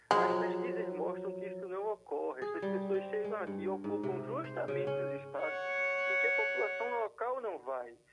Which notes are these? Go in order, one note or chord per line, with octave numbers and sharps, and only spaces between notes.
F3 F#3 G#3 C#5
G#4
G3
C4
G#3
G2
G#2
C3
C5
C#3
C#4
C#5 F#5